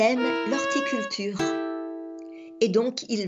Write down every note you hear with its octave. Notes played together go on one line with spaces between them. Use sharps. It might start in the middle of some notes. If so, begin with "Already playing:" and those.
E4 A#4
C#5
E4 G4 A4